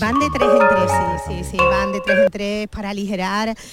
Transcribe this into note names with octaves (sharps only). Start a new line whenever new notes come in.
C#6 D6
G#4 C#5 D5 G#5 D#6
A#5 D#6 F6 A6 D#7
G#5 A#5 A#6
C5 C6 C#6 E7 F7
C#5 G6 G#6 D7 F7